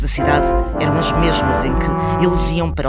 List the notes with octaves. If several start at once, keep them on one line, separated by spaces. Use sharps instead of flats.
A2 C3 C4 E4 F4
E2 G2 D3 A3 D4
E3 F#3